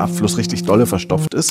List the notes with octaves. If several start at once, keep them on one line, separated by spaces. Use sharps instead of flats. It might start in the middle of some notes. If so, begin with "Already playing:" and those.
Already playing: F3
D#3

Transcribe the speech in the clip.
Abfluss richtig dolle verstopft ist.